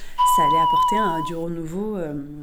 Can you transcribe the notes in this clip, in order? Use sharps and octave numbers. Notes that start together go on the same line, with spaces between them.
B5